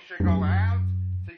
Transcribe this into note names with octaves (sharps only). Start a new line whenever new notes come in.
F#2